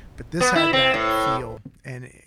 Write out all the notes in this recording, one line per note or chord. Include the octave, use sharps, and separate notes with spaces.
B3
E4
C4
A2